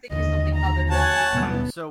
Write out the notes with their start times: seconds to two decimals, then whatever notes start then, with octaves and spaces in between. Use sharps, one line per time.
0.11 D#2 D3 D#5
0.56 A#5
0.90 F#4 C#5 F#5 G#5 A5
1.32 D#1 B2 G3 B3